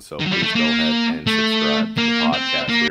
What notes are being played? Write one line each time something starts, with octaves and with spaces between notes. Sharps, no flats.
D#3
F#3
G3
A3
A#3
A3
A#3
C4
A#3